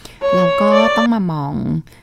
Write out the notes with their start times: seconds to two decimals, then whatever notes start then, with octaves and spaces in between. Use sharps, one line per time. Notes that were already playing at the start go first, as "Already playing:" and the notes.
0.21 C#5
0.74 D5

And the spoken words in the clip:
เราก็ต้องมามอง